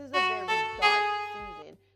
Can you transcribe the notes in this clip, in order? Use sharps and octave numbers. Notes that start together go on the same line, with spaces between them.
F#4
A4
G#4